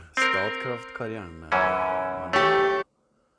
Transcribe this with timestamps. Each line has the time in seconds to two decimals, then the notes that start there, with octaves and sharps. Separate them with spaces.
0.17 C4 A#4
1.52 F#2 E3 C#4
2.33 A3 G4 C#5